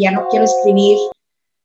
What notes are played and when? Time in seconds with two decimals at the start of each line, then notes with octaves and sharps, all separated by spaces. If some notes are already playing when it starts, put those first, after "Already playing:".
0.16 F#4 C5 F5